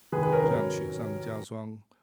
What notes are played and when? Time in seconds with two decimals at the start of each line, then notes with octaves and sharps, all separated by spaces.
0.12 F1 D#2 D#3 G#3 G#4 B4
0.23 G#4 B4
0.33 A#4 C#5
0.43 G#2 F#3 C#4